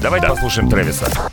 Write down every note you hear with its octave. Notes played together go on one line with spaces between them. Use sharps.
F4
G5
B1
C#2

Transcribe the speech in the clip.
Давайте Да. послушаем Трэвиса.